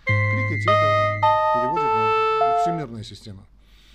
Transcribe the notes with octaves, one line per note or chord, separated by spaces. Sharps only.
G#2 C5 B6 C7
D#5
D#5 A5
A4
F5